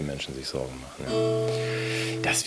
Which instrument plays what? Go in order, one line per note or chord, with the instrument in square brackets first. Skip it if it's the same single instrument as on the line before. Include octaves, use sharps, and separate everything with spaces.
[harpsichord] B2 E3 A3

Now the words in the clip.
Menschen sich Sorgen machen. Ja. Das